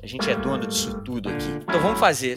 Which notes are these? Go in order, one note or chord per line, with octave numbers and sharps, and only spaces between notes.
G#2 G3 A3 A#3
A#2 D3
F#3 A3 C#4 E4